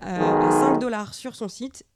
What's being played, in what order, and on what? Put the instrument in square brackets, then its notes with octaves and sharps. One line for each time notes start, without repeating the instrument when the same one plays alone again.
[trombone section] B1 D#3 G#3